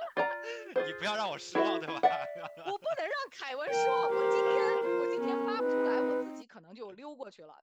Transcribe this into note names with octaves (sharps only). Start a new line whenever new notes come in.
F4 D5 A#5
F4 G#4 C5
E4 F#4 A4 C#5 E5
E4
D5 E5 F#5
A#4 G5
G4 C5
F4 C5
B3 C#4
C4 D#4 B4